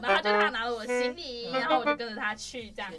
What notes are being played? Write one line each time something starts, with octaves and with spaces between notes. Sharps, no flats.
G3
G#3
B3
C4
D#4
D4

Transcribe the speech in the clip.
然后他就他拿了我的行李，然后我就跟着他去这样子。